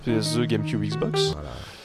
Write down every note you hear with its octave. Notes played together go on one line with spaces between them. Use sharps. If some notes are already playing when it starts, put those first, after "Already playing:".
D#3 D#4
D#4
D#4
F#4
G4